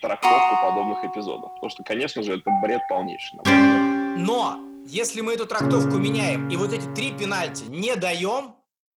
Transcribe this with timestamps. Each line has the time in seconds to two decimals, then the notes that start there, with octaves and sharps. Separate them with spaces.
0.22 F#4 A#5 C6 D#6
2.47 G5
3.45 C#4 G4 C5 D5
5.60 A#2 C#3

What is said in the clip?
трактовку подобных эпизодов. Потому что, конечно же, это бред полнейший, на мой взгляд. Но если мы эту трактовку меняем и вот эти три пенальти не даем,